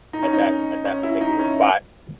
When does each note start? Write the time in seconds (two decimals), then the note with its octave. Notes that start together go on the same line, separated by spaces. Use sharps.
0.13 D#4
0.23 C#4
0.33 D#4
0.85 C#4
1.03 E4
1.21 D#4
1.39 C#4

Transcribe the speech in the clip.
at that at that particular spot.